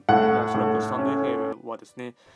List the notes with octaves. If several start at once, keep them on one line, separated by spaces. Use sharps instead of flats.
A2 F#5
A2
C#4